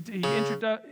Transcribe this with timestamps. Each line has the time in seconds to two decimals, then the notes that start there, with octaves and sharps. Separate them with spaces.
0.24 C#3